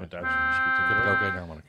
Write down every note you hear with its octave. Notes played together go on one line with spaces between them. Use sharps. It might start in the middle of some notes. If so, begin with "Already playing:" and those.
C4